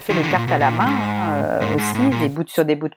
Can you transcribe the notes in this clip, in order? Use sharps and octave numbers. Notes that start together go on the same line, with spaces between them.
D#3 F3
D3 E3
A2
A#2
B2
A#2
A2
G#2
G#2
G#2
A2
A#2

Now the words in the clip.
fait les cartes à la main, hein, aussi, des bouts de sur des bouts de